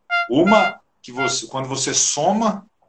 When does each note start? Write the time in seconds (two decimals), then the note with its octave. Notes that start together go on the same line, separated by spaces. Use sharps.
0.11 F5
0.47 F5
1.18 F5